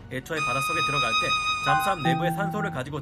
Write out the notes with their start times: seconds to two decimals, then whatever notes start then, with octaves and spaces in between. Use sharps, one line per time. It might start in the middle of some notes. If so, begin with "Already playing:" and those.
0.37 D#6
1.67 G5 C6 F#6
2.05 E3 G5